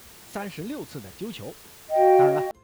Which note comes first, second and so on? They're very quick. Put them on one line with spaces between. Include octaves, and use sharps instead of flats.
D#5 G5 F#4 F5